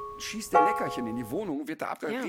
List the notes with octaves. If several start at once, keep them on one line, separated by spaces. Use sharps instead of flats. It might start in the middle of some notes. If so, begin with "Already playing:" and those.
Already playing: G#4 C#6
G#4 B4 F5 G#5 C#6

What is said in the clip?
schießt der Leckerchen in die Wohnung, wird da abgeredet, Ja.